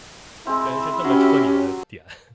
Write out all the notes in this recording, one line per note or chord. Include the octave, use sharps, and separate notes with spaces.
G#3 C4 E4
F#3 C#4 G4